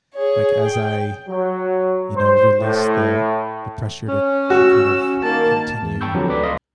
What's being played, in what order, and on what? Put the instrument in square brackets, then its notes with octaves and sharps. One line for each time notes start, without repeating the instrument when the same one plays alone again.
[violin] G#4 C#5
G5
[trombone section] F#3
C5
A2
[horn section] C#4
[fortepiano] F#4 [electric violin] E6
[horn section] D#3 A#3 [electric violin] A5
[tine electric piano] E2
G5 A5 B5 C#6 E6 G6
D3 F3 F#3 C4 G4 A#5
D2 A4 B4 D5 D6 B6
D#5 F5 C6